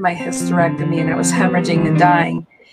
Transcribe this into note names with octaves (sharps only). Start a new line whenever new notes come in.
C4
F3
D3
D3
C4
F3
B3
G3
D#3
D4